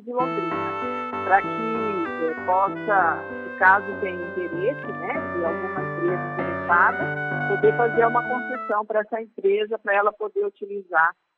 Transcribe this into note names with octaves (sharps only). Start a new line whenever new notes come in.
E3 A4
G2
B3
G2 A4
E3
G2
B3 G4
F#4
G2
A4
E3
B4
G2 C5
B3
G2
F#2
G3
D3
G1 D5
F#2
G3
D3
G1
F#2
G3 E5
E5
F#5
D3
F#5
G1
F#5
D3 F#5
E4
A3
E5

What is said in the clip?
de Londrina, para que é, possa, se caso tenha interesse, né, de alguma empresa interessada, poder fazer uma concessão para essa empresa, para ela poder utilizar